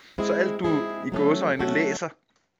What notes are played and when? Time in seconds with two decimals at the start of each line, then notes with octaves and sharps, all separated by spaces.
0.18 G#3 C4 E4 G#4
0.64 G#3 C4 E4 G#4
1.12 F#3 A3 C#4 F#4 A4
1.59 F#3 A3 C#4 F#4 A4